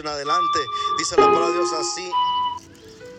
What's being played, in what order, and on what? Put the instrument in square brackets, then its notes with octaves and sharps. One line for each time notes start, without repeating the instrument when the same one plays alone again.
[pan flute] D6
[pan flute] F4 [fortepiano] G#4
[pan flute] B5